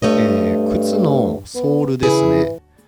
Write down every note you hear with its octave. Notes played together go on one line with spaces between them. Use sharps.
G2 A3 C#5 D#5
B3
C#3 E3 E4 G#4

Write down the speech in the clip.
えー、靴のソールですね、